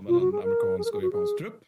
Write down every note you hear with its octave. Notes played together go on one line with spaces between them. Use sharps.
F4
F#4
G#4
A#4
G#4
A#4
G#4
F#4
G#4